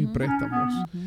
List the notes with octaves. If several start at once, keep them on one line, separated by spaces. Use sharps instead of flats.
D#4
C#4
B3